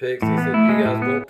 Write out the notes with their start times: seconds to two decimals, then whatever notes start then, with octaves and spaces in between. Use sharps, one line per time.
0.22 A2 E3
0.38 B3
0.53 A3 E4
0.69 G#3
0.85 A2
1.02 B3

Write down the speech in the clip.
picks. And you said, You guys want